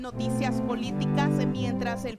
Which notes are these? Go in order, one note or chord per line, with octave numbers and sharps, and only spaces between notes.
B2 A3 C4
D3 G3 B3
A2 G3 C4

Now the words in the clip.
noticias políticas, mientras el